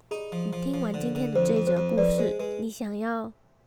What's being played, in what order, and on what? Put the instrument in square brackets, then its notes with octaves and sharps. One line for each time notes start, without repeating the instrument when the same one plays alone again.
[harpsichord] D#4 [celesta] G#4
[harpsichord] F3
F3
F3
D3
D3
[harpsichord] F2 [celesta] C5
[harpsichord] F2
[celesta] C5
[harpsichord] F2
[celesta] C5
[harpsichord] F2 [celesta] B4 D5
[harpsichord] G#3 [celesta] C5
[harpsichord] G#3 [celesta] B4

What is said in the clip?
你听完今天的这一则故事，你想要